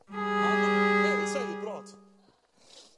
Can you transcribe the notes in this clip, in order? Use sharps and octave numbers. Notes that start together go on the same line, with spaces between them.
G3 G#4